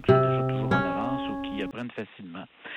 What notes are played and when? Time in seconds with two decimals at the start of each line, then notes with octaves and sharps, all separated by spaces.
0.09 C3
0.71 C#4